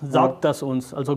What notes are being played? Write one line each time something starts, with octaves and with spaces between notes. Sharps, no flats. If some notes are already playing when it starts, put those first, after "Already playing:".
C3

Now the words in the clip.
sagt das uns. Also